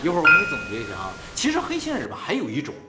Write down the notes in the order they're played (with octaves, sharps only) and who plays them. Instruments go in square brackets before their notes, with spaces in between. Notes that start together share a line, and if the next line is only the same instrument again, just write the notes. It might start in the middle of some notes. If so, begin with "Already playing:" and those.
[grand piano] F6 D#7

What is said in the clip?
一会儿我给你总结一下啊。其实黑猩猩里边还有一种